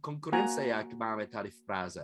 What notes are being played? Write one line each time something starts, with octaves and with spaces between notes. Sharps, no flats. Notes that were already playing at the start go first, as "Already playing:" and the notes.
A#3 F#4 F#5 G#5 A#5